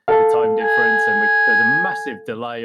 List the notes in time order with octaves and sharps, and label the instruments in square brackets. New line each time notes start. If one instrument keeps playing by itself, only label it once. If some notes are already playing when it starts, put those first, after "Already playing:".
[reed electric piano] A4 F5
[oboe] G#5